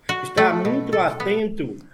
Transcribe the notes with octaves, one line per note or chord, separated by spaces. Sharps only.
F#4
A3
B2
A4
B3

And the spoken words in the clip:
estar muito atento